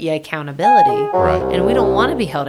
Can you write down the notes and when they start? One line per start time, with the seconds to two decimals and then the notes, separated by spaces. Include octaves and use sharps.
0.63 G#5
0.89 G#4
1.13 F#3
1.39 C2